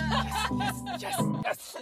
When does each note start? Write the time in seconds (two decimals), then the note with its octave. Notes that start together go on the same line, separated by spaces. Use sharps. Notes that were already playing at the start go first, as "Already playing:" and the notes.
Already playing: C#2 C#3 F3 A3
0.15 G5
0.31 B5
0.49 B2 G3 B3
1.18 C3 D#3 G#3 B5